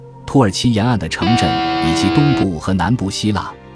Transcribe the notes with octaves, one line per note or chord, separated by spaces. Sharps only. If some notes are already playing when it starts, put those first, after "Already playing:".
E4 F#5